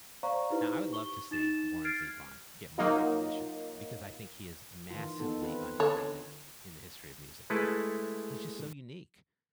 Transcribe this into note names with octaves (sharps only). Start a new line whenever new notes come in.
C5 D5 F5 A#5 C#6
D#4 E4 G4 B4 C5
C#6 G7
D#4 A6 E7
F6 G#6 A6 C7 D7
F#3 A#3 D#4 F4
D#3 E3 F4
B3 D#4 A4
C4 F4 B4
D3 A4 C#5
G#3 A3 E4 A4 B4